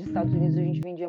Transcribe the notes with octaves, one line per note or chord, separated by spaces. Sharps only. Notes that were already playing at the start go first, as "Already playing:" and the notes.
D#4
G3
C3
D#3